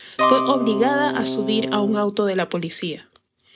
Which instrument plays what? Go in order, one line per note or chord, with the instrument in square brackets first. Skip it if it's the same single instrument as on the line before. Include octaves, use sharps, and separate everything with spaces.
[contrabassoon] C3 [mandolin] D#5 C6 D6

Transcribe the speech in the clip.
fue obligada a subir a un auto de la policía.